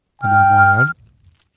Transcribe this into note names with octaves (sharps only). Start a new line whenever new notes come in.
G5 F6